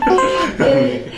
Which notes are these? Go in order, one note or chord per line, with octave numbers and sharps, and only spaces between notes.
A5
F#4
C5